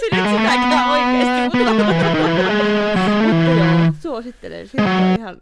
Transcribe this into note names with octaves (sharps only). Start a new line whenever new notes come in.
F#3
G#3
A3
B3
B3
A3
G#3
E3
E3
D#3
E3
F#3
G#3
F#3
G#3
A3
E3
G#3
F#3